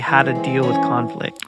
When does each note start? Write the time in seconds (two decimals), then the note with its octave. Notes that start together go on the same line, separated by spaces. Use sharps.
0.07 E3
0.21 G#3
0.35 C4
0.49 E3
0.63 E3 C#4 C#5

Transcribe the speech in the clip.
how to deal with conflict.